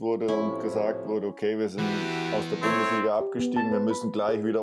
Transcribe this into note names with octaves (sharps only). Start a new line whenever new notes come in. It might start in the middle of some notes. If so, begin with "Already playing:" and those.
A2 C3 F3 C#4 E4
E3 B3 E4 F#4 G4
A3 C4 E4 C#5
G4
B3
A5
B4
B5
G#4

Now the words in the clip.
wurde und gesagt wurde, okay, wir sind aus der Bundesliga abgestiegen, wir müssen gleich wieder